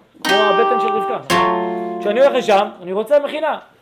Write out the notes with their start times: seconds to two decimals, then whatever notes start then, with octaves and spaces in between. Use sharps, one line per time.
0.25 D#4 G4
1.30 F#3 A3 F4 C#5